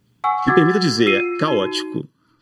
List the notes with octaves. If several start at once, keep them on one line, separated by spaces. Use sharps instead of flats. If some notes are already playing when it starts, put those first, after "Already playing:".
F#5 G#5 C#6 E6
F#4 F#5 D6 E6 G#6 A6
F4 E6 C7 D#7
D#4 F#4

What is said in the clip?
Me permita dizer, é caótico.